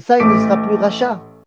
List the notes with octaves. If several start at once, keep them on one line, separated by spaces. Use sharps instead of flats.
A1 A3 D6 B6 D7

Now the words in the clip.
ça, il ne sera plus rachat.